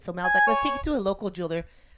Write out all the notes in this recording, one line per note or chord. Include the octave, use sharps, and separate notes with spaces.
G#5
C#5